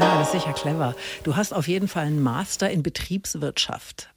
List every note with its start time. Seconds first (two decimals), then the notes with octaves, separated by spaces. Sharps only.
0.01 D#3 G3 C#4 D#4 A#4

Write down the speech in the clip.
Ja, das ist sicher clever. Du hast auf jeden Fall einen Master in Betriebswirtschaft.